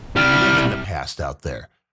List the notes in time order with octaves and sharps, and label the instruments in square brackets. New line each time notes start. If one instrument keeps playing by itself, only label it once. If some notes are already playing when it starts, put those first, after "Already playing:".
[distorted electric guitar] C2 G3 [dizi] F6